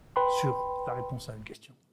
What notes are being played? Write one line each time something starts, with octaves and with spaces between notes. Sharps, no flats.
B4 G5 B5 C6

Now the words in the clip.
sur la réponse à une question.